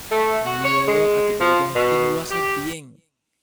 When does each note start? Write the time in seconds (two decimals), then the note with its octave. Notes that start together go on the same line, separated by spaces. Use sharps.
0.11 A3
0.46 F#4
0.63 C#5
0.87 G#3
1.40 F3
1.75 B2
2.31 G4